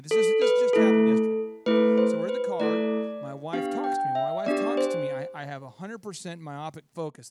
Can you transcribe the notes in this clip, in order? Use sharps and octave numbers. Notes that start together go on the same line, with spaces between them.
A4
B4
A3 E4 A4
A3 E4 A4 B4
C5
B4
A3 E4 A4 D5
B3 D4 G4 F5
G5
E5
B3 D4 G4 D5
C5